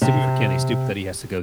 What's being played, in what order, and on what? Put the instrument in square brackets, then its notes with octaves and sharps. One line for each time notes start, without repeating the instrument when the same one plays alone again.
[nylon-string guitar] C3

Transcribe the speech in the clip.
stupid for Kenny. Stupid that he has to go